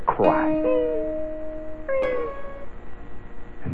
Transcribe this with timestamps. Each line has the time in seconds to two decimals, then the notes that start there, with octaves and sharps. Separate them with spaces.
0.24 D#4
2.03 C#5